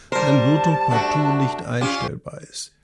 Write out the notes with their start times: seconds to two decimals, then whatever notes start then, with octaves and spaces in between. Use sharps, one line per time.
0.12 G3 A#4 C5 A5
0.91 A3 D4 F#4
1.81 C#4 F4 G4